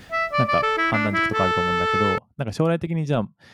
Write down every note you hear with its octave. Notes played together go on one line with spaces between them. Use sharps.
E5
D5
D5
A4
E4
D4
E4
A4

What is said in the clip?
なんか判断軸とかあると思うんだけど、なんか将来的にじゃあ、